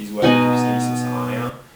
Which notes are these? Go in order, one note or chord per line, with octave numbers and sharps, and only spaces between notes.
B2 D#4 F#5 G#5